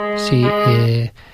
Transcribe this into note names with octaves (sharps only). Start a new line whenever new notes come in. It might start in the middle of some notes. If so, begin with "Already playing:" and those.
Already playing: G#3
G#3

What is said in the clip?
si, eh,